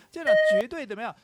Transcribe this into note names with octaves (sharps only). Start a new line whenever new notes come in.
D#5